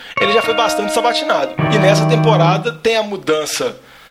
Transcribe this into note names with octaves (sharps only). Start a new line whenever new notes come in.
C#5 F5
D#4 F5
D#3 F#3 E4 G4 D5